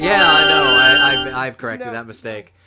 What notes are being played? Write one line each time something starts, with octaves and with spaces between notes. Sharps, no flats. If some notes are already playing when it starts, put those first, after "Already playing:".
Already playing: D4 G4
F6 G6
F6 G6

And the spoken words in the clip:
Yeah, I know. I, I I've corrected that mistake.